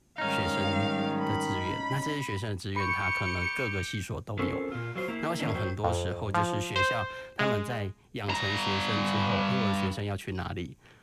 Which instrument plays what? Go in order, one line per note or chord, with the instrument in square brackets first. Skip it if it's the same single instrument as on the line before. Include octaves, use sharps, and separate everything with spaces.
[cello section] G#2 G3 [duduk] D#3 [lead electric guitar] C#4 D#4 [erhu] F5
[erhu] B5
[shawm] G4 [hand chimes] B5 C#6 [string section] C#7
[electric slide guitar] C4 C#4 F4 A4 A#4 C5
A#2 F4
F#3 F4 C5
A#3 E4
D#3 A#3 C#4 D4 E4
F#3 C5 G5
[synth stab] F2
F3
C5
G#3
[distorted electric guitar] G2 A#5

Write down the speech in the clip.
学生的资源。那这些学生的资源，他可能各个系所都有。那我想很多时候就是学校他们在养成学生之后，诶，我的学生要去哪里？